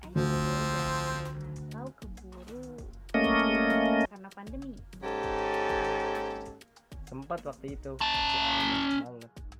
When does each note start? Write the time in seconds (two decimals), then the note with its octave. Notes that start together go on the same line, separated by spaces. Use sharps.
0.15 D2 F3 C4
3.14 A3 A#3 C#4 D#5
5.02 G#2 C#4 G4 A4
8.01 C#4 A5